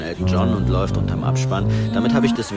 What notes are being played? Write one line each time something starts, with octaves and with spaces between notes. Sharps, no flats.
F#2
B1
G1
C3
A1
A#3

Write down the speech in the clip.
Elton John und läuft unterm Abspann. Damit habe ich das